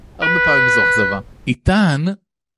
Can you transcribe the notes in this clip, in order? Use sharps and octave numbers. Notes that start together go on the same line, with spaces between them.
B4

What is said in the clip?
הרבה פעמים זו אכזבה. איתן,